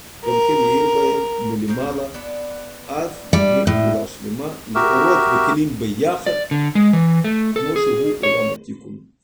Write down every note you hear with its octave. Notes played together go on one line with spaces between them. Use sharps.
A#4
B2 A#4 C5
B3 D4 B4
G3 D5 A5
A2 B3
F#4 G4 A#4 E5
D5
D3
G#3
E3
A3
A4
G#4
C#5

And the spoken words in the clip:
гамкен еирбаем малимала ад יהיה גאולה שלמה, לאורות וכלים ביחד, כמו שהוא עולם התיקון,